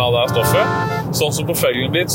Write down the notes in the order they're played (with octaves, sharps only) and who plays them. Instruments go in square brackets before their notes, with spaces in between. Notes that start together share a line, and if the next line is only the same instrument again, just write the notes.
[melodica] G3 D4 F4
A4 A5
F5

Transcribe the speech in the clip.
av det stoffet. Sånn som på Felgenblit